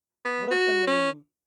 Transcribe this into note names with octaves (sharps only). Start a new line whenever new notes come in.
B3
F#4
C#4